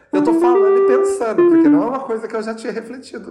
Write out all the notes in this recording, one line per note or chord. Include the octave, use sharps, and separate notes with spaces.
D4
E4
F4
G4
F4
E4
D4